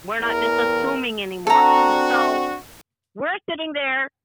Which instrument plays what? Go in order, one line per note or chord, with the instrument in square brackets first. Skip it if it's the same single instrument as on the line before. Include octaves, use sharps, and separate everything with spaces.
[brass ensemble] E2 A#4
[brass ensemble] C4 D4 F#4 [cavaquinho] A4 A#5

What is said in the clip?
We're not just assuming anymore. Mm-hmm. So we're sitting there.